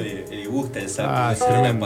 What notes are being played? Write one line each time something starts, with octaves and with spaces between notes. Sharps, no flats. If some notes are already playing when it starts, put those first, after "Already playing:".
Already playing: G#3
B3